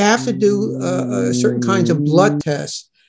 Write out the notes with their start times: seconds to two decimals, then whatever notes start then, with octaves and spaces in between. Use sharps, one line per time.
0.16 C3
0.45 C3
1.05 B2
1.64 A#2
1.94 D3